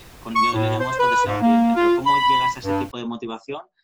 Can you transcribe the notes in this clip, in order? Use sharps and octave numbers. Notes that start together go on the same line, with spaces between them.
C#6
A2
C5
B4
G#2
A#3
F4
B5
G2